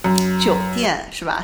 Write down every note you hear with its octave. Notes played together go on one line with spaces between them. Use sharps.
F#2